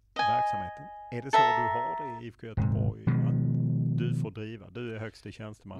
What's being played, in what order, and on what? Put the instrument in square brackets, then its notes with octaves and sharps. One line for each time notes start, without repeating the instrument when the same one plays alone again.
[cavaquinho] D#5 G#5
A4 E5 A#5
[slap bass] D#1 G#2 C3
B2 D#3 F3 G#3